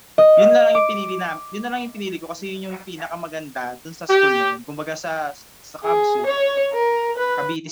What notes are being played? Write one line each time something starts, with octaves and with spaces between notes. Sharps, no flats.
D#5
D6
G4
G#4
C#5
A#4
B4